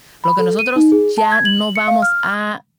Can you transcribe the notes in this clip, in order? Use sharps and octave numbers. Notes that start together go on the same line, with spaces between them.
B5
A4
D#7
D#4
G#4
A5
G#6
F#7
C#7
F5
F6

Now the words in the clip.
Lo que nosotros ya no vamos a